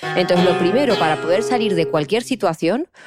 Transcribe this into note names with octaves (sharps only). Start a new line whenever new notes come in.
D#3 F#4
C3 F3 F#3 G#4
A#3 E4 G#4